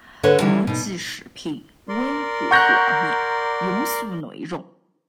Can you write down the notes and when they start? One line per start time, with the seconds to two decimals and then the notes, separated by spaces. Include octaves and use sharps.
0.23 D3 A4 B4 C#5
0.39 D3 E3 G3 C#4
0.67 B2 D#4
1.89 A#4 D5 C6
2.51 F#5 A#5 C#6 F#6 G6 A#6